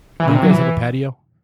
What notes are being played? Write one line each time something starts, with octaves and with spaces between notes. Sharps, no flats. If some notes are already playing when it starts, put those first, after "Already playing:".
E3
A#2
C3
F#3
E3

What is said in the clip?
will you guys have a patio?